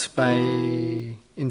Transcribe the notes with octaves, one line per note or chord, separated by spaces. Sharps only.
E3 A#3 B3 E4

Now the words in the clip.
het bij, in